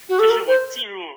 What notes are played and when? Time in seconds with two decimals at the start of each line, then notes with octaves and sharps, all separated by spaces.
0.08 F#4
0.19 A4
0.29 A#4
0.47 C5